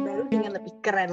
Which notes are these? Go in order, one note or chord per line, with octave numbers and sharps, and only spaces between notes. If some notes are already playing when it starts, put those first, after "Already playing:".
Already playing: C#4
A3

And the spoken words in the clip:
baru dengan lebih keren